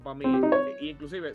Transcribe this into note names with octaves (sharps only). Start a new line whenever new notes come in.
C4
G4
D#4
C#5